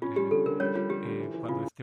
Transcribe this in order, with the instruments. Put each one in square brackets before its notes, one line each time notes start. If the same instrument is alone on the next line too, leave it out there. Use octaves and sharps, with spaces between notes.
[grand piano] C#4 [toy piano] F4
[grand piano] G3 [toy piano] G4
[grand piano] D3 [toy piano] A4
[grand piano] D3 [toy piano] A#4
[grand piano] G3 [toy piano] C#4 C#5
[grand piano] G3 [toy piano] F4
[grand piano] G3 [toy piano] G4
[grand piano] D3
E3
E3
[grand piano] C#3 [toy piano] F4